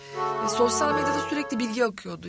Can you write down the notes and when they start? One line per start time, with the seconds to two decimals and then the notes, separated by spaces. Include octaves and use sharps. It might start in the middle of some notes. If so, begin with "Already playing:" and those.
Already playing: C#3
0.14 A3 F#4 A4
0.45 G#4
0.52 F#2 F#4 A4
0.89 E3 A4 C#5
1.27 C#3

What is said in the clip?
e, sosyal medyada sürekli bilgi akıyordu.